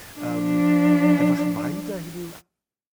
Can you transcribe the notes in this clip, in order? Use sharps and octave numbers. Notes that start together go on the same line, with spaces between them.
F3 D4